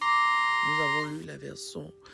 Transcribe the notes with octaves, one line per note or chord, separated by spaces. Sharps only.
A#5 C6 D6